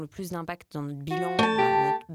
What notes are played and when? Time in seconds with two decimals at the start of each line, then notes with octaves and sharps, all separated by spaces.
1.11 F#4
1.39 A3 A5
1.58 G4